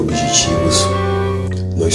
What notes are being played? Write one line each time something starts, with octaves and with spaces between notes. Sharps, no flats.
D4 E4 F4 C5
G3 C4 D5 C#6
G4 B4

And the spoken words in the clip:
objetivos, nós